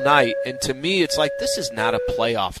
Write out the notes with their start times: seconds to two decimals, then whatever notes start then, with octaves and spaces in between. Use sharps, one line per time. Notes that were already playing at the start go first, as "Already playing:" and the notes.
Already playing: C#5
1.06 C#5
1.77 B4